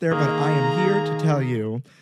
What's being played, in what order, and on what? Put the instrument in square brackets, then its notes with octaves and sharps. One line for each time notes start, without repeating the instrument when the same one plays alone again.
[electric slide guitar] D#3 [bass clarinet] A#3 [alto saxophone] G#4 [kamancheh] A#5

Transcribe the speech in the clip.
there, but I am here to tell you